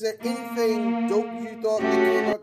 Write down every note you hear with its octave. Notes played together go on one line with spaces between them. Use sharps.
A#3
A3 C#4 F#4 G4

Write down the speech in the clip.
there anything dope that you thought that came out